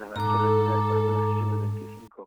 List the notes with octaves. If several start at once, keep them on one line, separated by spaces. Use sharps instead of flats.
G#2 A4 A#5 D6